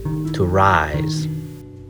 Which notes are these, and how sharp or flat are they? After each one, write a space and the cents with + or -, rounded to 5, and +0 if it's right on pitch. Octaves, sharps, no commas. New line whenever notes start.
D#3 -5
D#3 -5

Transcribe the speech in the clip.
to rise.